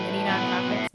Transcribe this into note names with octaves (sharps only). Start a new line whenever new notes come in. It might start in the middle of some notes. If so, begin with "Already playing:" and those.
Already playing: A2 B4
F#3 B3
A2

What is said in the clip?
many nonprofits